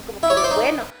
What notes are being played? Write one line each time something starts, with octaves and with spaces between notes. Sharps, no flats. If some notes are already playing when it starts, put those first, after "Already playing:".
E4
C#5
D5
C5
D#4